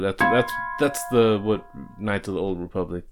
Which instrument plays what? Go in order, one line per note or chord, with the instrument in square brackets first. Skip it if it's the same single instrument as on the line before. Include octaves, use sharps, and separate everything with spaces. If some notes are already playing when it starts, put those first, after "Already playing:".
[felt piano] F5 B5 C6 G#6 C#7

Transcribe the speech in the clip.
That's that's that's the what Knights of the Old Republic.